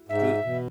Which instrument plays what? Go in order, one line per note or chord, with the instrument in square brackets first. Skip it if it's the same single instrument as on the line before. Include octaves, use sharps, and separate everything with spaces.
[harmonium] G#2 [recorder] E5
[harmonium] B2